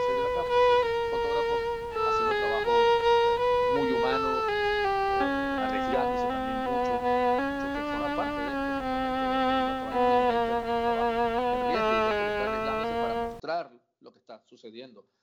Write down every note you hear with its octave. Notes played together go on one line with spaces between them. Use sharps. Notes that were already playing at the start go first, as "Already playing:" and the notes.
Already playing: B4
B4
A#4
A4
G#4
A#4
A#4
B4
A#4
A4
G#4
G4
C#4
C4
B3
C4
B3
B3
C#4
D4
C#4
C4
B3
A#3
A#3
B3
A3
G#3
A3
A#3